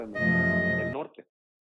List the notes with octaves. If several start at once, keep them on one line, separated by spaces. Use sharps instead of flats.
F#2 C3 F3 A3 D#5